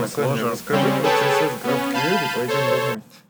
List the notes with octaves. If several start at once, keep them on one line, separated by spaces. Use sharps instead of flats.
C#3 G3 C4 C#4
G#4 A4 B4 C#5 G5 A5
B3 C#4
F5 A5 B5 G6 D#7
A4 C5 C#5